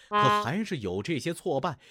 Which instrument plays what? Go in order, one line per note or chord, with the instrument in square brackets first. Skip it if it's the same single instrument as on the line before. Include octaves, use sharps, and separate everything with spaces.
[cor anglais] G#3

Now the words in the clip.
可还是有这些挫败。